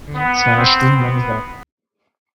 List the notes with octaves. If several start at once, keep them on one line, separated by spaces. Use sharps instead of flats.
B3
C4
B3